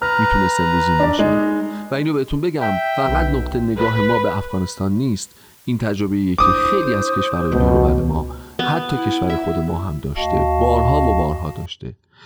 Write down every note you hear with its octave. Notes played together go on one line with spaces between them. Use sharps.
B4 A#5 F6
D4 D5
G#3 D#4
E5 G5
B1
B4
D4 E4 C5 D6 D#6
C#2 B2 A3
B3
E4
E5
D2 F#4 D#5 F5 A5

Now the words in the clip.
می‌تونست امروز این باشه؟ و اینو بهتون بگم فقط نقطه نگاه ما به افغانستان نیست. این تجربه که خیلی از کشورهای دور بر ما حتی کشور خود ما هم داشته. بارها و بارها داشته.